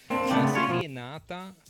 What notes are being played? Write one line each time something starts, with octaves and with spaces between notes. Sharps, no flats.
A#3 C4 D4
C#3 A3 B3 C#4 D4 G4
C#4 F4 C#5
B2 F3